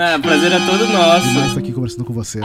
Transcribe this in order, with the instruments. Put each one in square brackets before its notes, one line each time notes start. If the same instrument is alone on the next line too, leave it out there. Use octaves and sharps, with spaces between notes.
[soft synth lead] G3 [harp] F4 [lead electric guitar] G5 [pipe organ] G#5 D#6 F#6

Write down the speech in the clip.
Ah, prazer é todo nosso. Demais estar aqui conversando com vocês.